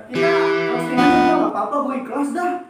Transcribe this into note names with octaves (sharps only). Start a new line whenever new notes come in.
E3 G4
F3 B3 D4 D#4 F4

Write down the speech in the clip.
Kita roasting aja gua nggak apa-apa, gua ikhlas dah.